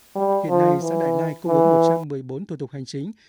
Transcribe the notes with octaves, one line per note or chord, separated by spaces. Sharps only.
G3
F3
E3
E3